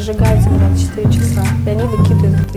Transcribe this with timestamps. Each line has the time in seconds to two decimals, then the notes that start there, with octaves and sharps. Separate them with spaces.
0.19 D1 A#1 F#2 A#2
0.50 F2 C#4
1.05 F#1 F#2 B2 A#3
1.98 G2 D#3 F#3